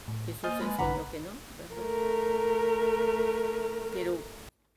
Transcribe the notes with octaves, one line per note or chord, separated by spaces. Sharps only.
A2
A#3 C5 D#5 G#5 F6 A6
G#3 B4
A#1 G2 D3 B4 F#5 A#5 B5 D6
A3 A#4